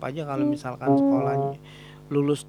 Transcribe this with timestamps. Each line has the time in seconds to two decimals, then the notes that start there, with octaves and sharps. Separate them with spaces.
0.37 D4
0.86 C#3 C#4
1.11 C#3